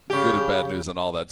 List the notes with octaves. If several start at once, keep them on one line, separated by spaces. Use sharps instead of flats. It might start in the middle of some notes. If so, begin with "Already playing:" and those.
C#3 G4